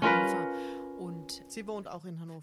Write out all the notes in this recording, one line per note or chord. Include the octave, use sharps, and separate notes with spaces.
C#4 F4 A#4 B4